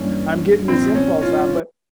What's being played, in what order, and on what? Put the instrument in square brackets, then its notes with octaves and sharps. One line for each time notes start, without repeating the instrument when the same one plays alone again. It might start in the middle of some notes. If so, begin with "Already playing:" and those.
Already playing: [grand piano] G2 E3 A#3 [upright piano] C#4
[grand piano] C2 A#2 F3 [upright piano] C4
[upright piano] C#4
C#4 F4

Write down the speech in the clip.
I'm getting this impulse on. But